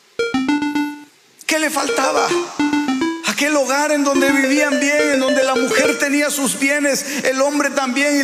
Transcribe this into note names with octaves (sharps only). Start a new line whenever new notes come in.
A#4
C4
D4
D4
D4
A#4
C5
A#4
F4
D4
D4
C4
E4
F4
D4
C5
C5
D5
A#4
C5
D5
C5
A#4
A4
C5
A#4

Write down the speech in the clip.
¿Qué le faltaba? Aquel hogar en donde vivían bien, en donde la mujer tenía sus bienes, el hombre también y